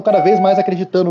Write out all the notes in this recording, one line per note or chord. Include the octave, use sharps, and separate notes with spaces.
F#5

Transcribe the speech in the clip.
cada vez mais acreditando